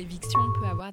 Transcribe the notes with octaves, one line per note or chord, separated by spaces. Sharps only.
A2
G2 C#6